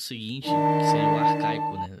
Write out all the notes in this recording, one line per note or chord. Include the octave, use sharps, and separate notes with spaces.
D#3 D4 A5